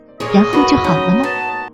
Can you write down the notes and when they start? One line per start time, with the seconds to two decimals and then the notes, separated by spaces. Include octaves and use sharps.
0.20 A#2 G#4 C#5 D#5
0.53 D#3 F#4 B4
0.84 C#4 D#4
1.23 B3 A5